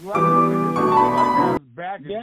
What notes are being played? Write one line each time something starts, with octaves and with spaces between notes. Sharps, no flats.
E3 G3 B3 D6
B2 A3 D4 C#6
A5
B5
B5
D3 F#3 B3 E4